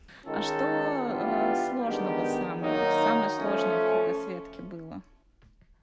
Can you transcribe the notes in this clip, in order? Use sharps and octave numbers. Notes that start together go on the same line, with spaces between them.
D#3 G#3 C#4 F4 A4
E3 G3 B3 D4 F4
D#3 G#3 B3 D4 G4
D#3 F#3 A#3 D#4
F3 A3 C#4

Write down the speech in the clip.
А что э, сложного самое, вот самое сложное в кругосветке было?